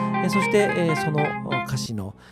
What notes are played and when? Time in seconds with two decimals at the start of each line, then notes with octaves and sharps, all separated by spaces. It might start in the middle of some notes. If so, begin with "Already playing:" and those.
Already playing: C3 F3 G#3
0.14 G4
0.33 C5
0.42 A#4
0.59 G4
0.69 G#4
0.89 F4
0.97 G4
1.18 G4
1.25 G#4
1.52 F4